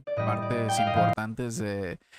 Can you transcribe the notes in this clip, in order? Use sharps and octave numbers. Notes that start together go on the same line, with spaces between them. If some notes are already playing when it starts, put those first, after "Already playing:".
D5
A2 G3 D#5
D5
G5
F5
D#5
A2 F3 F5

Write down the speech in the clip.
partes importantes de